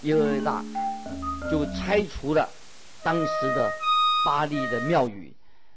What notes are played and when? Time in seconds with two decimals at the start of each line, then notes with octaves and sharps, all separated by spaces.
0.12 A3
0.25 D4
0.40 G#4
0.75 G5
1.06 D#2
1.22 D#6
1.42 D2
1.62 F#3
3.02 D#5
3.81 D#6
4.53 D#5